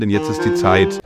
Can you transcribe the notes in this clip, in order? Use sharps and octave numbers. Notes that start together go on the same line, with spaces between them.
D#3
F3
G3